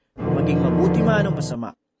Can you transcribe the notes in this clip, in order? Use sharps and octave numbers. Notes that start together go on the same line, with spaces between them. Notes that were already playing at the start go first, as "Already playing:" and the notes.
E2 B2 D3 D#3 F3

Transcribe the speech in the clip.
maging mabuti man o masama.